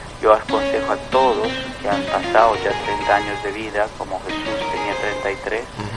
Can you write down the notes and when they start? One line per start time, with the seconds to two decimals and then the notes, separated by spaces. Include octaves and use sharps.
0.50 C#4
1.13 C4
1.45 C4
1.93 C#4
2.08 D#4
2.24 F4
2.39 F#4
2.55 A#4
2.71 G#4
2.86 A#4
3.02 G#4
4.30 D#4
4.46 C#4
4.62 A#4
4.77 G#4
4.93 C5